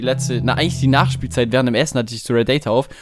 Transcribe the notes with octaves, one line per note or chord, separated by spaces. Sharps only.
C3 E3
E2
C3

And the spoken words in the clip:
letzte, na eigentlich die Nachspielzeit während dem Essen hatte ich so Red Data auf.